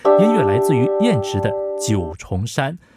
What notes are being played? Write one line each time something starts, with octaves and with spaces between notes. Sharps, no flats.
D4 G4 E5 F#5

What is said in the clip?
音乐来自于燕池的《九重山》。